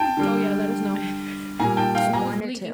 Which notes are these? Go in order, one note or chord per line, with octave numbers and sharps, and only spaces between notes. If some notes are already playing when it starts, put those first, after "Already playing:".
Already playing: G5 A5
D3 G3
A#2 G3 G#5 A#5
G5 A5
F5 G5
G#5 A#5